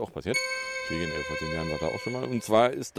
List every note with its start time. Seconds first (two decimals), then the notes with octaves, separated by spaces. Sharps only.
0.34 C5 C#7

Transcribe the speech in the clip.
auch passiert. Deswegen, äh, vor zehn Jahren war da auch schon mal. Und zwar ist